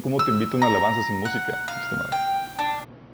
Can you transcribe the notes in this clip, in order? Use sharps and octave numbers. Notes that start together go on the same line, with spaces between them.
E6
A#5
F#5
F5
G5
D4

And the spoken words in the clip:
¿cómo te invito a una alabanza sin música?